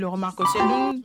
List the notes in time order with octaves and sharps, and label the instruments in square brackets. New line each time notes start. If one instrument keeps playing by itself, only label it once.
[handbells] B5 D6
[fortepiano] G4 C6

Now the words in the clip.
le remarque au ciel. Donc,